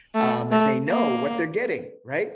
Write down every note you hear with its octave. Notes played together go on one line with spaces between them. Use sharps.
A3
A3
A#3